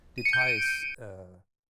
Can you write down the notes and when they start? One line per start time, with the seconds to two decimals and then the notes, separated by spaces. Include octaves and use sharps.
0.18 D#7
0.25 C#7
0.33 G6
0.41 D7
0.49 D#7